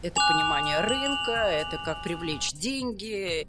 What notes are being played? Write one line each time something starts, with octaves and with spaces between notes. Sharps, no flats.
G#5 D6 F#6 F7
F#7
F7